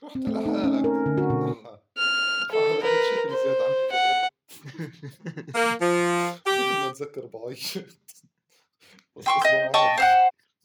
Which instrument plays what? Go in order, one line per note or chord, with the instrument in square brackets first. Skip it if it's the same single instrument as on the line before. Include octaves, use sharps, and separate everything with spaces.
[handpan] C4
A3
D#4
C#4
A#4
D3
F#4
B2
[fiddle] F6
A4
A#4 B4
C5
F#5
[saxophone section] A#3
F3
G4
[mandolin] G5 C6 C#6
D#5 G6
D#5 G5 A5 C#6
C5 F5 F#5